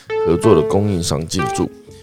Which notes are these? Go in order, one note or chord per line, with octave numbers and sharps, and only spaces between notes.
A4
A3
G4